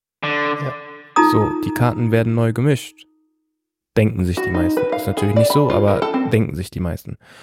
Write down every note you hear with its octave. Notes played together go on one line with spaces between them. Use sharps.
D3
D#4 F4 A4 A#5 D#6
F#4
D#4
B4
F5
G#4
D5
B5
F4
A#4
A4
C4